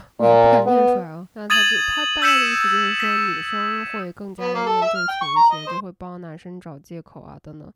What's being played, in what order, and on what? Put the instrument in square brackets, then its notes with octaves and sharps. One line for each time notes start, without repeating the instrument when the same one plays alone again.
[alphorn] A#2
B3
[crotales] D#6 G#6 A6 D#7 F7 F#7
E6 G6 B6 C#7 E7 F#7
B6
[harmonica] B3
A#3
A4
E5
F6
G5
C#6
A#5
D#5
C5